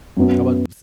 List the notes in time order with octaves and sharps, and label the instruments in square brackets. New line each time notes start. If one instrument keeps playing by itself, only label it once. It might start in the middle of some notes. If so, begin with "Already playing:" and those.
[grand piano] F#2 F#3 B3